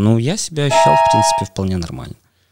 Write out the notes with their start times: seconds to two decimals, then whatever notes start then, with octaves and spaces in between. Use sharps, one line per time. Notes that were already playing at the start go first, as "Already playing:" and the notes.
0.71 E5 G#5 A#5